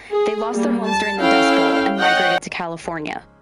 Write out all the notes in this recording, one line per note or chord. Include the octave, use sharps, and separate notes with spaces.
G#4
G3 A#3
A5
C#4 E4 A4 F5 G5
C#5 D#5 F#5 G5